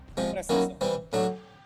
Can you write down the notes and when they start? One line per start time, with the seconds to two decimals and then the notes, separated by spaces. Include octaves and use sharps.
0.17 C3 F3 G#3
0.49 D#3 F#3 A#3 C#4 E4
0.81 C3 E3 G3 C4
1.13 A2 F#3 A3 D4